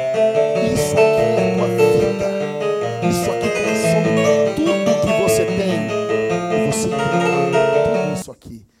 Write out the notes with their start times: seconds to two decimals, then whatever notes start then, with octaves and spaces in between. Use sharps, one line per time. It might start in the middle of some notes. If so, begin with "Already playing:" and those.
Already playing: C3
0.14 A3
0.35 D3
0.55 F#3
0.76 D3
0.96 A3 A4
1.17 A#2
1.37 F#3
1.57 A#2
1.78 D3 A4
1.99 G3
2.19 G3
2.40 D3
2.61 G#3
2.81 A#2
3.02 F3
3.22 A#2
3.42 G#3 C5
3.55 B4
3.63 A2 C5
3.83 E3
4.04 A2
4.17 C#5
4.24 D3 D5
4.46 G3
4.66 G3 C#5
4.86 D3 D5
5.07 A3 C#5
5.27 A2
5.48 F#3
5.69 A2
5.89 G#3
6.09 A2
6.30 F3
6.51 A2
6.71 A3
6.91 C#3
6.99 A#4
7.12 F3
7.20 A#4
7.26 A4
7.32 C#3
7.53 A3 A#4
7.73 D3
7.94 F#3